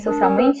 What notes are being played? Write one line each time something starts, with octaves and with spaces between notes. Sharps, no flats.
D4 A#4
C#4 A#4
C4 B4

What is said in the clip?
socialmente,